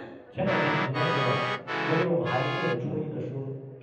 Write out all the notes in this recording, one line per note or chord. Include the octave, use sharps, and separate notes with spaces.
D#3 F#3 G3 A#3 D4 E4
B2 G3 B3 G#4 D#5 C#6
C#3 E3 G#3 F#4 A4
F4 G#4 C#5